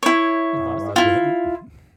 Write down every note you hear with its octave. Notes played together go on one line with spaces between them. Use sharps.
E4 C#5
E4 F4